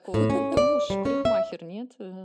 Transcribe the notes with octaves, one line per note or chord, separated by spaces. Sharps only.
A2
C#4
D5
G3
C#4
E5